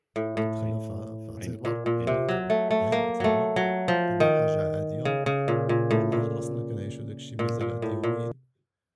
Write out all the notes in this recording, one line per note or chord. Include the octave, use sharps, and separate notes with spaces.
A2
A2
A#2
A#2
C3
F#3
A3
A3
A#3
F#3 A3
F#3
F3
D#3
C#3
C#3
A#2
A#2
A2
A#2
A#2
A#2
A2
A#2